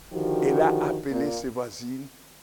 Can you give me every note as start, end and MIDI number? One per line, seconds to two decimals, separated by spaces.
0.13 0.98 50
0.13 0.98 51
0.13 0.98 53
0.13 0.98 66
0.13 0.98 67
1.11 1.39 46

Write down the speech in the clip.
elle a appelé ses voisines